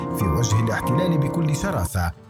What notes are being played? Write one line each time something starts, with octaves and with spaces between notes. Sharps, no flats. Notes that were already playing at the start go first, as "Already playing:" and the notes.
Already playing: E2 C3 F3 A#3 D4 A#5 C6
C6 D6
B5 C#6
E2 C3 F3 A#3 D4 A#5 C6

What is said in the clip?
في وجه الاحتلال بكل شراسة